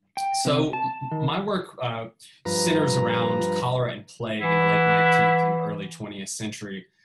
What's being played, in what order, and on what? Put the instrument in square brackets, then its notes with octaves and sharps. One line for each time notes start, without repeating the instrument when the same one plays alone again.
[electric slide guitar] G5
C3
A5
D#3
[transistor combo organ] G2 F3 B4 A#5
[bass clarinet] E3 [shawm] E4 [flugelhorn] F#5